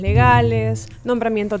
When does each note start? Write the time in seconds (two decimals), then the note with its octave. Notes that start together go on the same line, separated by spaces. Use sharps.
0.07 F2
0.14 B2
0.22 A#2
0.29 A2